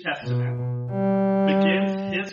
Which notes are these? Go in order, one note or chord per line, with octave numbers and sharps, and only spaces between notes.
B2
G3